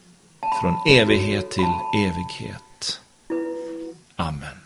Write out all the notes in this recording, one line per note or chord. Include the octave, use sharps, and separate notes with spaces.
A5
B5
F#4 A4 C#5
B5
A5
E4 B4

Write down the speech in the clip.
från evighet till evighet. Amen.